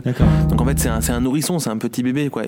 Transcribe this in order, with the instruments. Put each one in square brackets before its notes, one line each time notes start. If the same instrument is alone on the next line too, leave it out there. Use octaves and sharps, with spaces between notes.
[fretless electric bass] F#1 C#2 D#3 F3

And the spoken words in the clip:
D'accord. Donc en fait, c'est un, c'est un nourrisson, c'est un petit bébé, quoi.